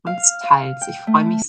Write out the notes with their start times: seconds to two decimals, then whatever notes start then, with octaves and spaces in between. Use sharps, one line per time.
0.07 F5
0.43 F5
0.81 G5
1.07 A3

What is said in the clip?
uns teilst. Ich freue mich